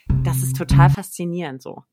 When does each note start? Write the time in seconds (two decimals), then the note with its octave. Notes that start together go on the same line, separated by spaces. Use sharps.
0.10 C3
0.70 C#3